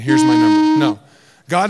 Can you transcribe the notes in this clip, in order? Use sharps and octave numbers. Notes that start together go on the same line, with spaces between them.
D#4